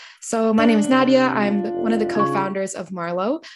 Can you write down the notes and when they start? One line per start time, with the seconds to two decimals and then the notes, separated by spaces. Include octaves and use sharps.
0.58 D4
0.92 C3
1.41 F4
1.73 F1
2.15 C#3 D#4 C#6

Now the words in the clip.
So, my name is Nadia. I'm one of the co founders of Marlowe.